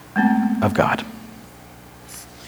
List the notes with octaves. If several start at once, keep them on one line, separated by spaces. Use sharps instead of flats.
G#3 A3 B3 C4